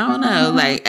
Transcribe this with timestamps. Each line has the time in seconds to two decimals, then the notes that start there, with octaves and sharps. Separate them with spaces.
0.09 B3
0.24 B3
0.39 C4
0.54 C4